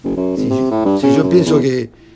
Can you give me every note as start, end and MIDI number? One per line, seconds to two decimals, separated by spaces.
0.04 0.13 30
0.16 0.35 42
0.37 0.49 32
0.50 0.69 48
0.71 0.84 45
0.85 0.96 43
1.03 1.21 49
1.22 1.45 42
1.46 1.59 40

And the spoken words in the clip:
Si, si yo pienso que,